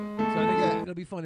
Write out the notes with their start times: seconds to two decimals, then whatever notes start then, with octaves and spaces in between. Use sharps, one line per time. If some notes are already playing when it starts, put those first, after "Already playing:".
Already playing: G#3
0.19 A3 A4
0.39 A3
0.49 G#3
0.63 E3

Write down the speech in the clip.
so I think Yeah. it'll, it'll be fun.